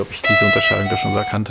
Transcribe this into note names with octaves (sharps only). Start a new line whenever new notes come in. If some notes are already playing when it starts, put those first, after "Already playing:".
E5
F#5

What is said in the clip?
ob ich diese Unterscheidung da schon so erkannt